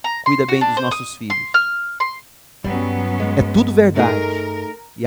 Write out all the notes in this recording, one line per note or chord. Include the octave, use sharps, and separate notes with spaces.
A#5
C6
F#4
D4
C5
D#6
C6
F6
C6
G2 F#3 G3 B3 C#4
G#3
A3 D#4 G#4 A#4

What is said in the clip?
cuida bem dos nossos filhos. É tudo verdade e